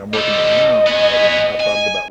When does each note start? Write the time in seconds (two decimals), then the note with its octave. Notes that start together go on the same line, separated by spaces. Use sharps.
0.14 G3 A4 D#5
0.87 B3 G#5
1.60 G#5